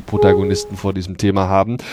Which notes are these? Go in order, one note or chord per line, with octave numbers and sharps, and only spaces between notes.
G#4